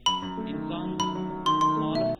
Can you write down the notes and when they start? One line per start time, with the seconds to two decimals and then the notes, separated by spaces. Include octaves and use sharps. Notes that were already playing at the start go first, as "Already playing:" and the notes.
0.06 F#2 B5
0.22 F#2
0.37 A3
0.53 D#3
0.69 F#2
0.85 F#3
0.99 F#2 B5
1.15 F#3
1.30 F#3
1.46 D#3 C6
1.61 D#3 C6
1.76 A3
1.93 B2 E5